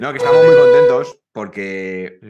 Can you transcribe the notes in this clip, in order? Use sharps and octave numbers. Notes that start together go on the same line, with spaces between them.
B4